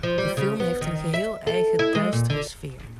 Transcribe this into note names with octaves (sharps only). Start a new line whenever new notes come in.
F3
G3
C#3
B3
D#3
E5
A4
E4
G#3
A#2
D3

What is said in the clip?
De film heeft een geheel eigen duistere sfeer.